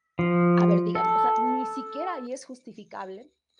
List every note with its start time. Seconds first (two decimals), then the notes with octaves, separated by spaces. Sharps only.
0.19 F3
0.95 A4